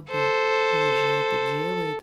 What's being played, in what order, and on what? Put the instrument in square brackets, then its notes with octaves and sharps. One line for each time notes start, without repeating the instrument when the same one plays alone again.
[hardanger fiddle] A4 [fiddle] C5